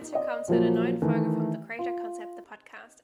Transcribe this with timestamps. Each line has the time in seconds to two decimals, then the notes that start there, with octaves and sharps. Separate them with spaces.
0.13 D5 D#5
0.48 A#2 F3 F#3 A#3
1.02 D#3 E3 A3
1.79 F4